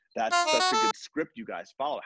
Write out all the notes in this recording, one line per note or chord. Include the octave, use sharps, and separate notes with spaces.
F4
D#4
F#4
A4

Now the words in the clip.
That's such a good script you guys follow.